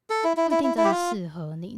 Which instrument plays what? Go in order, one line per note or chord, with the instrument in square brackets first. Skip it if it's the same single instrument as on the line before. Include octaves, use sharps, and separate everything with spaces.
[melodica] A4
E4
E4
E4
E4
E4
G4
F4